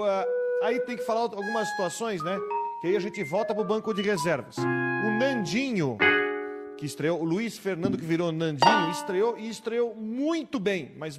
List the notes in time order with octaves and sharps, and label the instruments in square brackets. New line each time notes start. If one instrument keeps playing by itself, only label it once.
[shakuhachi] B4
[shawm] G#5
[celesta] D#6
G#4
A#5
F4
C7
D#5
A4
D6
F#7
B5
[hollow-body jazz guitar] C3 [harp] F4 [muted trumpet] G#5
[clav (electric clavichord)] D4 F#4 G#4 F#5 G#5
[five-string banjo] D4 A#5